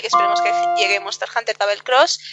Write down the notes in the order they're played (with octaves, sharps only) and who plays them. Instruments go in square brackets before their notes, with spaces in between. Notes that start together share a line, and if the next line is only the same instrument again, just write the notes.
[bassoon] F4 [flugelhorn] F5 [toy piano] C6 D6